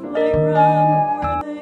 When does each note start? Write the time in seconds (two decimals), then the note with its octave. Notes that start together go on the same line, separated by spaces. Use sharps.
0.15 A#4 D#5
0.33 D#3
0.55 D#5 G#5
1.22 E2 G#5 E6